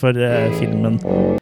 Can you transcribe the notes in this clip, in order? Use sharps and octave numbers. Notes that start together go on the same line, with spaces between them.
A1 E4 G#4
F#3
F#1 F#3 G3 D4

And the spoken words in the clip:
For filmen